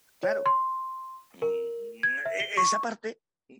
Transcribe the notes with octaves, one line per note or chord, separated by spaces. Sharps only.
C#5
C6
A#4
G#6
E5
G7
C#6